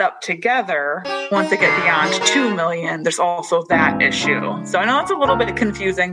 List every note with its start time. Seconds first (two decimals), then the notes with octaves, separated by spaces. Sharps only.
1.05 C#4 G4
1.36 D#4
1.60 E2 B2 D3
2.01 F#3 A3 E4
2.21 G#3 F#4 A#4
3.72 B1 G#2 E3 C4 D4 G#5
4.21 C#3 G#3 D4 E4 C6
5.00 F#5 C#6
5.24 C#2 A4 F#5 A#5 F6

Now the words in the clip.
up together, once they get beyond 2 million, there's also that issue. So I know it's a little bit confusing,